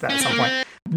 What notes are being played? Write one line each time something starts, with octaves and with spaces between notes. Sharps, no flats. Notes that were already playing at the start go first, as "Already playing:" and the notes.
C#4
C4
A#3
C4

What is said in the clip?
that at some point.